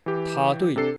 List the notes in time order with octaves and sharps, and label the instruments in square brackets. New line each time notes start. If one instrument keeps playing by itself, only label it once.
[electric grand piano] E3 G4
C3 D4 A4 C7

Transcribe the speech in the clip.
他对。